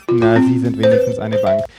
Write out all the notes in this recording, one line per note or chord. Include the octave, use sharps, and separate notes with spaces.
F4
F4
C4
C5
B4
C5
E5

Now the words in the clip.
Na, Sie sind wenigstens eine Bank.